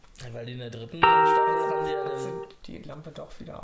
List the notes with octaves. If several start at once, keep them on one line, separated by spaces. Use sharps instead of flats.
G4 A#4 A#5 E6